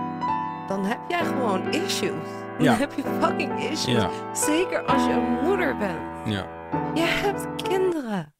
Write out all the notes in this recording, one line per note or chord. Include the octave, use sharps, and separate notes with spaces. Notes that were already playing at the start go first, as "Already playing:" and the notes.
Already playing: G2 E3 B3 B5
B5
A5
A2 G3 B3 E4
G4
A2 G3 B3 E4
G4
A4
A4
B4
E2 E3 B3 B5
E2 D3 B3 A5
E5
B4
A4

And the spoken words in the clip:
dan heb jij gewoon issues. Dan Ja. heb je fucking issues. Ja. Zeker als je een moeder bent. Ja, Je hebt kinderen.